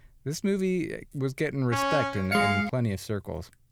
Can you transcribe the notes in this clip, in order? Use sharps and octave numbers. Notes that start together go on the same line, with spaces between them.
C#4
G#3 F5 C#7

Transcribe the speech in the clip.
this movie was getting respect in, in plenty of circles.